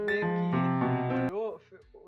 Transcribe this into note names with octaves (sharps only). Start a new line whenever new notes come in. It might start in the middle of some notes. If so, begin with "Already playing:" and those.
Already playing: G#3
A6
F3
C3
B2
C4